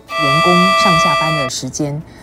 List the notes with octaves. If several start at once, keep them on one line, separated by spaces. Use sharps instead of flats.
E5 D6